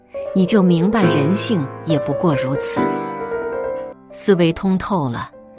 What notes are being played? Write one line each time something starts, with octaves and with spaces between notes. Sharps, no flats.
C#5
D5
A#4
C5
B4
A#4
A4
A#4
A2 E3 G#3 C4 F4
D5
C#5
C5
A#4
D3 G3 B3 E4
A#4
A#4
A#4
C5
C5